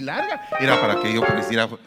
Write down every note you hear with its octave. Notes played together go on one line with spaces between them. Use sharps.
G#5
D#5 G5
D4 A#4 C5 E5 C#6 E6
F4 E6
F#4 G4 A4 C#5 F5